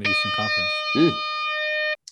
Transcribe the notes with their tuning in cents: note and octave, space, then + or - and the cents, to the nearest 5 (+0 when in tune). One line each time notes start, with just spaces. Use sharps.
D#5 -35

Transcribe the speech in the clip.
the Eastern Conference. Mm.